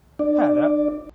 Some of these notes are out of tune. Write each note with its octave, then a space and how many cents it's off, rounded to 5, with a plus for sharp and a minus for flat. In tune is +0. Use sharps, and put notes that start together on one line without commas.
D4 +40 D5 +0